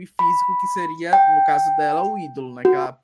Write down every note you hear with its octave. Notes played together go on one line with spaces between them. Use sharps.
B5
G5
F#4